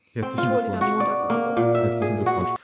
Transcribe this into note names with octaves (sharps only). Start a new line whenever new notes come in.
C4
F4
F#4
D5
A#3
A#2
E5
G#4
F#4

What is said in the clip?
Herzlichen Ich hole die dann. Montag oder so. Herzlichen Glückwunsch.